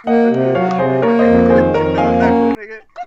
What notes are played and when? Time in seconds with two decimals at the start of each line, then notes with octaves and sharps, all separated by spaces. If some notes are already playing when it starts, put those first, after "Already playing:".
0.06 A#3 D#5 F#5
0.31 C3
0.55 F#3 C#5 F5
0.78 C3 G#4 C5
1.02 A#3 A#4 C#5
1.19 C5 D#5
1.26 F2
1.50 D#3 G#4 C5
1.74 F2 A#4 C#5
1.98 A#3 F5 G#5
2.21 C#4 F#5 A#5